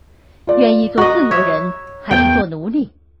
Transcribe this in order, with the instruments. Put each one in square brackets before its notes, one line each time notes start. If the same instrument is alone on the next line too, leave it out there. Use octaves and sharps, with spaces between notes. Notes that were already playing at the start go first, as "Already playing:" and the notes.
[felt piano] F4 D5
[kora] F#4 D#5 [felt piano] A#5
[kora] C#5 E5
[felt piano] E2 G6 [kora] G5